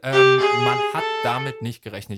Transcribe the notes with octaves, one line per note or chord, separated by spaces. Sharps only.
G4
G#4
A4